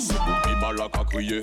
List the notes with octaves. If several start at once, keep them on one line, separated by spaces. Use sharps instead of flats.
D5
A5
D#5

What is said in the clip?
C'est boubi malak à crier.